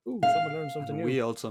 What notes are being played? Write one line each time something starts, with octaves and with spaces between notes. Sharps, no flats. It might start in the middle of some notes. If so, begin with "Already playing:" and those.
F5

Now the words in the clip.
Ooh, someone learns something new We also